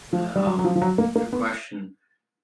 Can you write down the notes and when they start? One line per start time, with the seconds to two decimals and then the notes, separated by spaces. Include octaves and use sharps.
0.13 F3
0.36 G3
0.47 F#3
0.59 F#3
0.64 F3
0.75 F3
0.82 F#3
0.98 A#3
1.16 A#3
1.33 B3